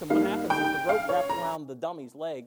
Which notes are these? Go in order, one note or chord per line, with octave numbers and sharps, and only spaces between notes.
G#2 G3 A#3 D#4 F5
G5
F5
C#5
A#5